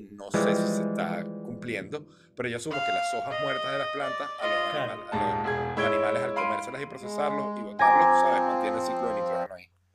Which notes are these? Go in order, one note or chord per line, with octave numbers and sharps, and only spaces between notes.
E3 F3 G3 G#3
F5
D#5
D5
F4 D#5
D#1 G#2 A5
E1 G#4 G#6
G#3 E4 C#5 G#6 D7 G7
F5 B5 C6 D7 D#7
G#3
F3 C4 G#5 A#5 D6